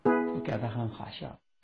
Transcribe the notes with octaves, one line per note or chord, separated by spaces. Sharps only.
B3 E4 G#4 B4